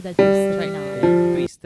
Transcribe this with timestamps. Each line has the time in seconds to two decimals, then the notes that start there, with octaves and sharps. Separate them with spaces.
0.19 G3
1.03 F3